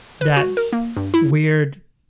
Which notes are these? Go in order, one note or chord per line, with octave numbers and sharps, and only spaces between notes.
B4
F#4
A#4
A#3
G2
E4